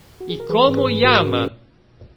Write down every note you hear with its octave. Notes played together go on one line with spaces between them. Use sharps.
F#4
G#4
A#4
E3 G#4 B4
G#2
G#4 B4
G#2
G#2 F#4 A#4
G#2
C#4